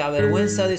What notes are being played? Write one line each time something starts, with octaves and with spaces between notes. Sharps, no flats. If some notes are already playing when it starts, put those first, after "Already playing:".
G#2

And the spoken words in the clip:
avergüenza de